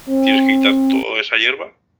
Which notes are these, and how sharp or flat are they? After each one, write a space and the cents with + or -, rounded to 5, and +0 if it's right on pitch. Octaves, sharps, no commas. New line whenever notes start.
C4 +35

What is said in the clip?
tienes que quitar toda esa hierba